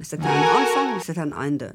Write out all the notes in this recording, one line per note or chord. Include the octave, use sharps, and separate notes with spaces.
F#4 A4 A#4 F#5 G#5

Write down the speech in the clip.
Es hat mhm. einen Anfang und es hat ein Ende.